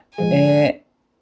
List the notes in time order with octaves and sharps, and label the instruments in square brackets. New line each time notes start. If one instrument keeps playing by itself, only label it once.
[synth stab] A#1 G#2 F3 G#3 [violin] G#5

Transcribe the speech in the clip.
é,